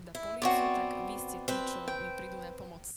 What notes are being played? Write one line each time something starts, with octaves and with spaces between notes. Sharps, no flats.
E4
B3 C4 F#4 C#5 D5
C4 B4
G5